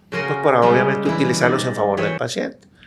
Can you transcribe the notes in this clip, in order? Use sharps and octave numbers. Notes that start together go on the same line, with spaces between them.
C#3 A#3 F#4 A#4 G#5 C6
C#3 G3 G#3 C4
E3 E4
D#3 D5
E3 C#5 E5 G5 G#5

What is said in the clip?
pues para obviamente utilizarlos en favor del paciente.